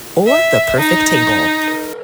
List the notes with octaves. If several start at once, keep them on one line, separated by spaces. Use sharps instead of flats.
E5
D#4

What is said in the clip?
Or the perfect table.